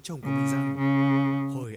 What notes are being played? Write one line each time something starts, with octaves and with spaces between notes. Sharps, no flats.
C#3
C#3